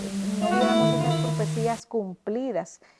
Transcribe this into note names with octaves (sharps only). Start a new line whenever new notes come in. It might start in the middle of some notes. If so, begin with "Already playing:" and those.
Already playing: G3
G#3 F4
F#4
A3 E4
A3
D#3
D3
D#3 F4
E4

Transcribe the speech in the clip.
no viéramos esas profecías cumplidas.